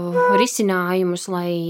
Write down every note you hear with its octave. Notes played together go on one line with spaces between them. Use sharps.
B4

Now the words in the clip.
risinājumus, lai